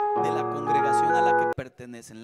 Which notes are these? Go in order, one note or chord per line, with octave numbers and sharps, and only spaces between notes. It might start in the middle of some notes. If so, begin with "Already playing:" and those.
Already playing: G#4
A#2 F#3
G#4
A#4
B4